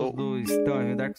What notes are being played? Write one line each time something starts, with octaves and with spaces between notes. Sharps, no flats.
G#3
D4 G#4 D5
G#3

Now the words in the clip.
Souls? 2. Então, aí vem Dark